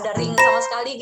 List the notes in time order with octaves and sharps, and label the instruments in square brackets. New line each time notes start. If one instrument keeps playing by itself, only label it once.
[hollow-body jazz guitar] A#2 E3
[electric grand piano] C5 [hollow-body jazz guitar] G5 A#5 B5 [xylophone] A#6 E7